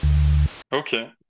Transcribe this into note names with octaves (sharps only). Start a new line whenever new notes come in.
D2